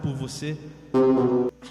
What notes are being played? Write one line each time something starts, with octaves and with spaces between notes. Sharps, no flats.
C3
B2